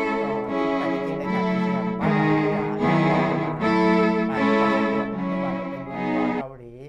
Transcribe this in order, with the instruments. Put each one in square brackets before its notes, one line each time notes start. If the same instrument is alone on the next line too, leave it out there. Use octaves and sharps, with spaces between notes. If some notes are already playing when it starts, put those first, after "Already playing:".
Already playing: [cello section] G#3 C#4 E4 A4
F#3 C#4 E4 G#4
F#3 A3 E4 A4
D#3 G#3 D#4 G#4
D#3 F#3 B3 E4 G#4
F#3 A3 E4 A4
G#3 C#4 E4 A4
F#3 C#4 E4
F#3 B3 D#4 G#4